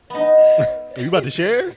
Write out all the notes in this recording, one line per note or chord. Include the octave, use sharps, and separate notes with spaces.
B3 D#4